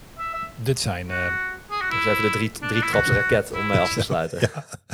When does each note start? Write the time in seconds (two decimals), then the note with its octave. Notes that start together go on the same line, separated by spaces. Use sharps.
0.19 E5
0.34 E5
1.09 F#4
1.71 G#4
1.81 F#4
1.91 E4
2.62 D4
2.73 D4
2.82 E4
2.93 F#4
3.54 E4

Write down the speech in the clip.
dit zijn... Uh, dus even de drie, drie traps raket om mij af te sluiten.